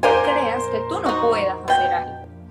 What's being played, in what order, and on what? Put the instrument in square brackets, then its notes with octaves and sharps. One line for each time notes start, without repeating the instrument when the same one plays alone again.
[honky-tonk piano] A#4 C5 G6 [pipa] D5 F5 G#5
[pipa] D#4 F#4
B2 G5